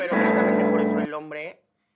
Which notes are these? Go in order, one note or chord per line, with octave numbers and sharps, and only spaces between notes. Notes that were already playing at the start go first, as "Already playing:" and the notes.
G2 C#3 A3